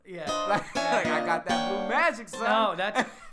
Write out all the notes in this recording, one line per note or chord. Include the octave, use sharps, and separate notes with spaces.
D4 F4 B4 C5 D#5
C#4 D4 C#5 E5 G#5
A#3 D4 F4 D#5
A#3 C#4 D4 C#5 F#5 G5
A3 C5 A5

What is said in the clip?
Yeah, Like, yeah, like yeah. I got that blue magic, son. No, that's